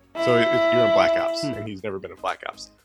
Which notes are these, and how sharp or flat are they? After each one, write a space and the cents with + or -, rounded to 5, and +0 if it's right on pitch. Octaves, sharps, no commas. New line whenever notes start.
E4 +10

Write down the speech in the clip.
So it, it- you're in Black Ops, Hmm. and he's never been in Black Ops.